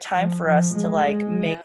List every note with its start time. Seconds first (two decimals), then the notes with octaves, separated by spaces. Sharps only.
0.17 F3
0.46 F3
0.74 G#3
1.03 G#3